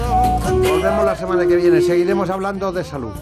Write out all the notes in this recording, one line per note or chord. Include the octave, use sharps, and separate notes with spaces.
F#5
F#4
E5
F4